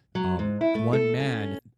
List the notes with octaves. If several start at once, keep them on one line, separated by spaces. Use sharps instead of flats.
F#3
G#2
E4
A3
A4
C#4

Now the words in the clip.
um, one man